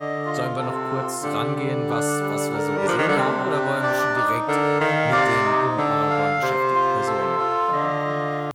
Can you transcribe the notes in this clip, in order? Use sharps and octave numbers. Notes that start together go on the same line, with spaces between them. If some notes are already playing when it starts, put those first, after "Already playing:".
Already playing: D3 D#5
F4
C3 A4
F4
D3 G4
D3 G3
D4
G3
A#4
G3
F3 D4
D#3
D3
C3 G4
D4
D5
D#4
D3 A#4
D#3 F5
C3 D5
D#4
D3 A4
F5
C3 C5
F4
A4
F4
D3 D#5
F4